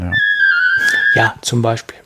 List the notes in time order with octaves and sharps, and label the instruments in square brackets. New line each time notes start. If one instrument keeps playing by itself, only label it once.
[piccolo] A6
G#6
G6
F6
F#6
G6
G#6
A6
G#6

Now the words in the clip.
Ja. ja, zum Beispiel.